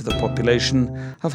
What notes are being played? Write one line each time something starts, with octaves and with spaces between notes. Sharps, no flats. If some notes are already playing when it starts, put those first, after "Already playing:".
D#2 C3 E5